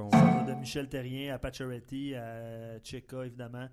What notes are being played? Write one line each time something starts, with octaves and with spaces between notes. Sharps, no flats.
D3 F3 A3 A#3 F#5